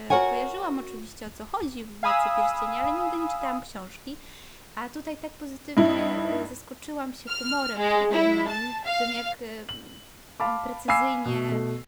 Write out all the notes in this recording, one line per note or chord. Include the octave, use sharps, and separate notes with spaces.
F#4 A#4 C#5 F#5 G#5
F5 G#5 B5 D#6 E6
G2 D#4 E4
F6
G#3
E4
A5
F5
F#7
F5 A5 B5 D6
F5 G#5 B5 D6 E6 C7
B2
B2 A3